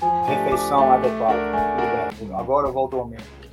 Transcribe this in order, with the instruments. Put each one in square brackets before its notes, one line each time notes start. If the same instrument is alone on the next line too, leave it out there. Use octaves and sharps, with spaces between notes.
[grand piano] F3 [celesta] G#5
[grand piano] A3 D4 G4
[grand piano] F3 [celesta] D6
[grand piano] A3 D4 G4
A3
D4 F#4 A#4
[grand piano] A3 [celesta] G#5
[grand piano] D4 F#4 A#4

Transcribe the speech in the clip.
refeição adequada, tudo bem, agora eu vou dormir.